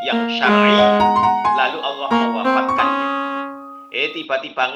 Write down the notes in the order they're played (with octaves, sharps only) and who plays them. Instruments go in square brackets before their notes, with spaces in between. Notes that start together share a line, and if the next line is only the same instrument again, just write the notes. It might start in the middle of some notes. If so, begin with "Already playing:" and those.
Already playing: [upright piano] F5
[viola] A#3
G#3
[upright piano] D#5 F#5
F#5 A#5
C6
F#5 A#5
G#5 C6
[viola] A#3 [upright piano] A#5 C#6
[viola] C4
[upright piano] C#6
[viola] C#4 [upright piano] C6 D#6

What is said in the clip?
yang syar'i, lalu Allah mewafatkannya. Eh, tiba-tiba